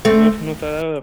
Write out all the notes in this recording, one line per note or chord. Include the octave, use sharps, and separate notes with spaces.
A3 C4